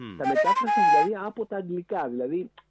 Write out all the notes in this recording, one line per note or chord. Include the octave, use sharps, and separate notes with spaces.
G5
D#5
B5
C6
G#5